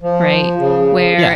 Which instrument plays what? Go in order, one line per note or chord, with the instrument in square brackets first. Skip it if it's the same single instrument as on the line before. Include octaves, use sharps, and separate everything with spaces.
[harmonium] F3
C#3